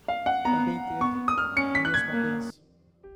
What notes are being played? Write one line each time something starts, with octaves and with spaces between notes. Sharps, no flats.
F5
F#5
B3 A#5
B3 C#6
D#6
F6
C#4 C#7
B6
F#6
G#6
A#3